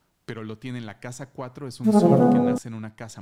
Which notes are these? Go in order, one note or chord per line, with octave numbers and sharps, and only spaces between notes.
A3
G#3
F3
C#3
B3